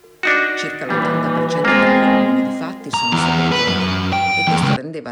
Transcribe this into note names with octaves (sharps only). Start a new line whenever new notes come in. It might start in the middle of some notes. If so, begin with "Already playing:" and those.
D4 D#4 F#4
D#2 A#2 E3 G3
G#3 A#3 C4 F4 G#5
A#5
E2
B4
F#2
G5
E2
C#2